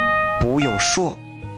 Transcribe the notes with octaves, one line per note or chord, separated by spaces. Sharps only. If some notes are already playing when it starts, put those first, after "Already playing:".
Already playing: D#5
F5